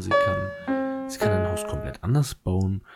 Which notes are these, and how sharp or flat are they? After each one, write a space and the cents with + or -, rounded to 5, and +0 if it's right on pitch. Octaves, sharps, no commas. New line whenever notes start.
C#5 +45
C4 +30
G#3 +20